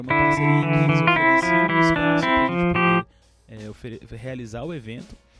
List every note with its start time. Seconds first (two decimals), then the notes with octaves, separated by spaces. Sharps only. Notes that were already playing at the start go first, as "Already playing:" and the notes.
0.10 D3 E4
0.37 D3
0.63 E3
0.89 E3
1.07 F4
1.16 C4 E4
1.42 F3 E4
1.69 E3 E4
1.96 E3 D4
2.23 C4 E4
2.49 F3
2.75 F3 G4